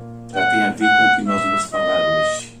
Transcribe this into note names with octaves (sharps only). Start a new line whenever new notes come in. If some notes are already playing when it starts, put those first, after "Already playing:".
F#5
F#5
E5
D#5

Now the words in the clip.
Ela tem a ver com o que nós vamos falar hoje.